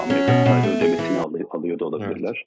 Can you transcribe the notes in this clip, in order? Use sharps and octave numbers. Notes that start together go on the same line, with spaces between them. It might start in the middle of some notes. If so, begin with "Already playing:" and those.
Already playing: F#3
C#4
B2
B2
A3
G#4
E3